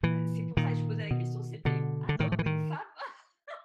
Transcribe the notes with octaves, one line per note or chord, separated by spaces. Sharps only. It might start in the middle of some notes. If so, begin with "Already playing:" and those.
A#2 E3
A#2 D#3
B2
B2 D3
D3
A2 D#3
F3
E3
D#3